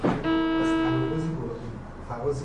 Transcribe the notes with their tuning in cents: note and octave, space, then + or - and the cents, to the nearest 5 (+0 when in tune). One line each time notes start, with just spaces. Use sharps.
E4 -25 A#4 -25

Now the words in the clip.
داری پس تناقضی با فرازی